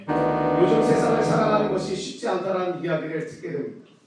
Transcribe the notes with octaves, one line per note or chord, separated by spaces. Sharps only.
D2 D#3 E3 B3 D4 D#5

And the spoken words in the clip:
요즘 세상을 살아가는 것이 쉽지 않다는 이야기를 듣게 됩니다.